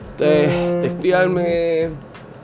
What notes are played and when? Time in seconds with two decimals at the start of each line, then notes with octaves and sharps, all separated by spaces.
0.22 F3
1.10 D#3
1.38 F#3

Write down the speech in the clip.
textearme,